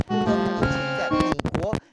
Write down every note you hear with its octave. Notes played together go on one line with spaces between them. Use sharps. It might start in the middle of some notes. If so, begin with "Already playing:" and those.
G#3 F#4 G#4 A4
F3 G3 A3 G4
C#3 C4 G#5 F6
C4 D#4 C#6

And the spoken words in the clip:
第二塔疫情在美国